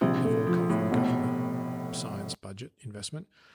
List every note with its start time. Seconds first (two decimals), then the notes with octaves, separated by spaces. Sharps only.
0.01 A#1 C3
0.25 A3
0.47 F3
0.69 A2
0.91 F1 B2